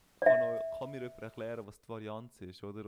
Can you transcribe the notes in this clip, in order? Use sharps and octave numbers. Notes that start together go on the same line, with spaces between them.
D5 E5